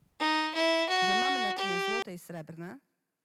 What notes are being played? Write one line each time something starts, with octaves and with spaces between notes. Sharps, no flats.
D#4
E4
F#4
G4